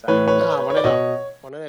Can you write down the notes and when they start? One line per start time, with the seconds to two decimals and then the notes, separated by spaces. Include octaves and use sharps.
0.08 A2 E3 B4 C#5
0.28 B4 C#5
0.70 C#5
0.77 D5
0.84 B2 C#5 D#5